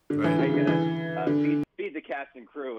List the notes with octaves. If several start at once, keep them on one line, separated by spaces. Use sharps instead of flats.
D3
E3
C#3
D3
E3
D3